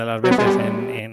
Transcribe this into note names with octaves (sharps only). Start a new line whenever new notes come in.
F#3
B3
G#3
G3